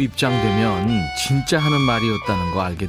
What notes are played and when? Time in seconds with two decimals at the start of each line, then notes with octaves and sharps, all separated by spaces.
0.23 F4 G4
0.88 F#5
1.57 C#6 D6
2.23 B4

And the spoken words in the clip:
입장 되면 진짜 하는 말이었다는 거 알게